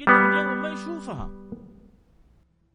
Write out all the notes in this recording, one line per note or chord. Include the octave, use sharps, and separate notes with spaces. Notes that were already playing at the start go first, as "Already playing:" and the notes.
G3 B3